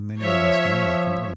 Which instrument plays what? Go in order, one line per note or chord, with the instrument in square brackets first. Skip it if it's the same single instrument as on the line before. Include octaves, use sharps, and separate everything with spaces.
[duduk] F3 [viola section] C#5 E5